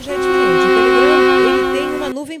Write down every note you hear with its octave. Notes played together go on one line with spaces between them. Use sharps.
C4 F#4